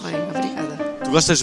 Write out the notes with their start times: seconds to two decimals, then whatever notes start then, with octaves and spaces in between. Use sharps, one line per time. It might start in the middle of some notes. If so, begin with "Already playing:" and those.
0.13 D4
0.35 C4
0.57 D#4
0.79 D4
1.01 C4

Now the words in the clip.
bem, obrigada. Tu gostas